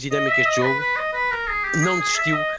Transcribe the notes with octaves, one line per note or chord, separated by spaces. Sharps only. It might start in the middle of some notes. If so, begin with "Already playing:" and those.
D#5
E5
D#5
B4
B4
D#5
B4
A#4
G#4
G4
G#4
G#4
E5
D#5